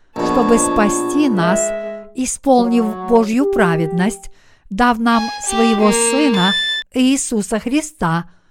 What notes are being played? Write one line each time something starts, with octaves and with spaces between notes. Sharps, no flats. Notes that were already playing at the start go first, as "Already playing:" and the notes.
A#1 B2 C#5 A5
G#3 E5
F#3
G4
G#5
G4
A#3
A6